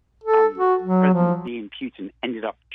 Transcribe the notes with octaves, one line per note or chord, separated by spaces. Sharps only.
A4
F#4
F#3
F3